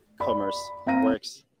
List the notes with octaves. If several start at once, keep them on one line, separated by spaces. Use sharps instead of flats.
D5 B5
C4 F5 A#5 A#6 D#7